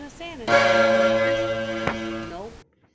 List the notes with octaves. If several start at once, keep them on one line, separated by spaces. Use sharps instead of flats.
A2 C#5